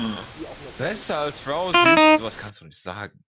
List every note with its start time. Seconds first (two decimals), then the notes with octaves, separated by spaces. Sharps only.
1.74 F4
1.86 E4
1.97 D#4